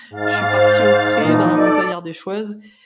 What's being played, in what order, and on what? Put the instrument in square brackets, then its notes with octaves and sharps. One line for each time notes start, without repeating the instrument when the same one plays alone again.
[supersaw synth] G#2 F5 A6
[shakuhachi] C5
[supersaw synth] A#2 E3 F3 [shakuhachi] D#4
[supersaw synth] A4 D5